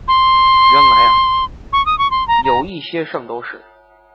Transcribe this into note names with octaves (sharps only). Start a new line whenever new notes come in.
C6
C#6
D#6
C#6
C6
A#5
A#5